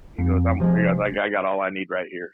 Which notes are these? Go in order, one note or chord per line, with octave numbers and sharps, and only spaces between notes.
F2
C3 F3 G#3